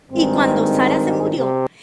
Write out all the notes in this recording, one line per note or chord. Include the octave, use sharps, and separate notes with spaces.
G#1 G2 D#3 G#3 C4
C3